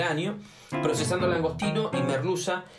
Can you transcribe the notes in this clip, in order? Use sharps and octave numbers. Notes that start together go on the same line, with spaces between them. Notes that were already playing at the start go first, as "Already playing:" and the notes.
D3 C4 E4 F4
G#2 B2 A3
D2 G2 C3 F3 A3
E2
D#3 F#3 A#4 D#5 G5
B2 F3 C4 C#4 C5 C#5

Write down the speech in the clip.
año, procesando langostino y merluza